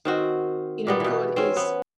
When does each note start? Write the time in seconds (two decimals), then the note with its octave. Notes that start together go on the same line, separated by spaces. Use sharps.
0.05 D#3 C4 F#4
0.87 A#2 G3 B3
1.00 B2 E3
1.36 C4 C#4
1.56 B3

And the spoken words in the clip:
You know, God is